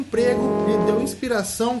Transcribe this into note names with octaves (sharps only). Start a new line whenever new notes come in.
F#2 E3 G#3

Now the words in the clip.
emprego lhe deu inspiração